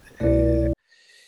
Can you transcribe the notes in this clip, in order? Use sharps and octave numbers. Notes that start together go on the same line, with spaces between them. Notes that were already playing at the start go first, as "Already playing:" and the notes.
C2 B2 A3 E4 D5